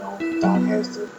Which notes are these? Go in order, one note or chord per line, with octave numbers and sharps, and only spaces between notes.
E4
E4
F#3
B3